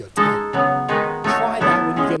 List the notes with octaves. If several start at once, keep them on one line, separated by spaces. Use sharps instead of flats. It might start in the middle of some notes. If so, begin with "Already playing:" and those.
G#3 D#4 A4
C#3 F#3 B3
D#3 G#3 D#4 F#4 B4
A3 D#4 F#4 C#5
F#3 B3 E4 A4
G#3 C#4 G#4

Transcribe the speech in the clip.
your 10. Try that when you get